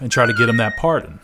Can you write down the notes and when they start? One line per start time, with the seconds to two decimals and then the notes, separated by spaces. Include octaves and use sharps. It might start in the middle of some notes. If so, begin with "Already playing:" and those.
0.12 G6
0.24 F#6
0.36 F6
0.48 A#6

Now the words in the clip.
and try to get him that pardon.